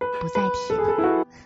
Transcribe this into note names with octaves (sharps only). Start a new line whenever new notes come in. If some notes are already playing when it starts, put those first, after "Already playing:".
B4
B4
A4
G#4
A4
E4
F#4